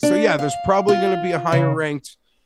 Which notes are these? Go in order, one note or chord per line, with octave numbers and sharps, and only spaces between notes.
D4
F5
F4
C#3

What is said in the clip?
So yeah, there's probably going to be a higher ranked